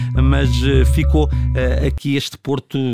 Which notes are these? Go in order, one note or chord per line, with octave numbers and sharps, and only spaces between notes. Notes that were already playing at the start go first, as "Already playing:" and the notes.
Already playing: B2
C#2
B2
C#2
C#2
B2
C#2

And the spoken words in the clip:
mas ficou aqui este Porto